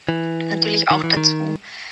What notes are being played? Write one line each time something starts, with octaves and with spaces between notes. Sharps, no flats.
E3
D#3
E3
D#3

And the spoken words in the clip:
natürlich auch dazu.